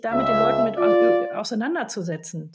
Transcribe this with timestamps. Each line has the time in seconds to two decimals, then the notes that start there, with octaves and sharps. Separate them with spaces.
0.10 C#2 E5
0.77 F4 D5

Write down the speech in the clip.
da mit den Leuten mit auseinanderzusetzen,